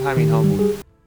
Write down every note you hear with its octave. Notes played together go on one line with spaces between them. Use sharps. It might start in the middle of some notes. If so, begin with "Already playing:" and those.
Already playing: G4
D#3
G3
G#4